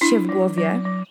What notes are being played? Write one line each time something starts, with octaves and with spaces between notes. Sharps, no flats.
D4 E4
F#3
F#3
F#3